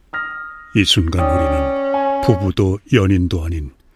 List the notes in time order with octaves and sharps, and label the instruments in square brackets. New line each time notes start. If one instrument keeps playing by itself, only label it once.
[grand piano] D#6 F6 A#6
[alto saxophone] C#4 [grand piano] D5 G5 D#6
[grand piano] G#5